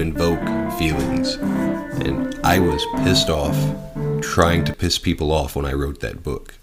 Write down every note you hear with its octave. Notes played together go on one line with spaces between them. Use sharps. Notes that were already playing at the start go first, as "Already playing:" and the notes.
D4
F4
G2 E3 A#3 E4
F4
G2 E3 G3 C4 G4
C4
D4
G2 E3 G3 C4 D4
E4
D4
E2 C3 E3
C4
D4
E2 C3 E3 D4
A4
A#4
G2 D3 G3 C4 E5
G2 D3 G3 C4
E2 D3 A3
D3 A3 D5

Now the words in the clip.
invoke feelings. And I was pissed off trying to piss people off when I wrote that book.